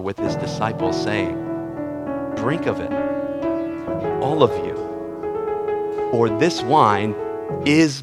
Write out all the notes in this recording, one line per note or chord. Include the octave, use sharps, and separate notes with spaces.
E4
E1 E2 D3 D4
E4
F#4
E4
E4
D4
C#4
D4
C#4
D4
C#4
C#4
D4
E4
G#1 F#2 E3 E4
G#4
F#4
G#4
G#4
A4
G#4
G#4
A4
G#4
G#4
G#4
E4
F#4
G#4
A4
F#1 F#2 E3 G#4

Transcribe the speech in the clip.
with his disciples, saying, Drink of it, all of you, for this wine is